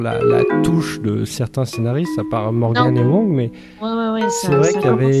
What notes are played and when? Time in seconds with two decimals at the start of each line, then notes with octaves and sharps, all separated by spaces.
0.12 A#4
0.21 G#4
0.30 F#4
0.40 F4
0.49 D#3 G#3 B3 D#4
1.73 F4
2.05 D#4
2.36 F4
2.57 F4
2.77 D#4 D#5
2.97 F#3 B3 B4 B5
4.21 A#4 A#5
4.52 G#4 G#5
4.74 G#5
4.83 F#4 F#5